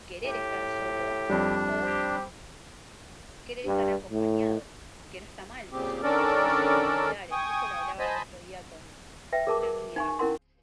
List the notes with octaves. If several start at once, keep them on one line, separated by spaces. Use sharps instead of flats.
A2 G4
F2 G3 D4
C4 G4
G2
A2
A#2 C#3 C4 G4
D#3 C#4 D4 A4 A#4 D5
G5 G#5 C#6 D#6
C5 D#5 G#5 A5 B5
B4 E5 G5
G#4 A#4 A5 D6
A#4
D#4 G#5 C#6
C#4 E4 A#4 F#5 C6